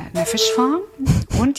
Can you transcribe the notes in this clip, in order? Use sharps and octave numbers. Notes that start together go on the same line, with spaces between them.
E5
A#4
A4